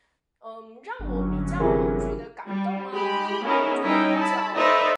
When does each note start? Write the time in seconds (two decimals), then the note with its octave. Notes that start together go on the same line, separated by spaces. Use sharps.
0.99 G1 D3 F#3 C#4
1.60 C3 E3 F4 G#4 A#4
2.47 G3
2.91 G#3 G4 B5
3.43 B3 C#4 D#4 E4 G#4 A#4
3.83 G3 C#4 D#4 E4 G5
4.16 E4 A5 B5
4.55 D#4 A4 B4 C5 D5 E5